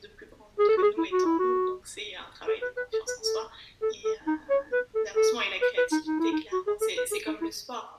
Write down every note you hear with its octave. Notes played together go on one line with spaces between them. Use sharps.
G#4
A4
F#4
G#4
E4
F#4
E4
F#4
A4
B4
B4
A4
B4
A4
A4
A4
D#4
C#5
B4
A4
A4
B4
B4
D#4
D#4
E4
D#4
F#4
G#4
A4
B4
G#4
D#4
E4